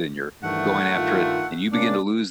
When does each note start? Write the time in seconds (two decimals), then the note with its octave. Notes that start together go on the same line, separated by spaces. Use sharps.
0.43 G2 D#3 E3 A3 F#5
0.95 G2 D#3 F4
1.72 C3 A#3 C#4 D4 D5